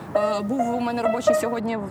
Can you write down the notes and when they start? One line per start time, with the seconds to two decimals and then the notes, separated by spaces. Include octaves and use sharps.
0.15 D#5
0.59 F5
1.05 E5
1.27 D#5